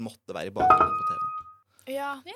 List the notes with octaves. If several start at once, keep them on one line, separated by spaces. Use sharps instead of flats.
F#5
D#6
D#6